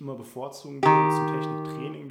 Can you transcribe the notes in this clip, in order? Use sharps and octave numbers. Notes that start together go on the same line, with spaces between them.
D#3 G4